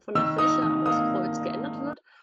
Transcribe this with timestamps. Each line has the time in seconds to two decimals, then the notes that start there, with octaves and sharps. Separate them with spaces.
0.15 D#3 E6
0.38 D#4 D#6
0.62 D#3 D#6
0.86 A#3 D#6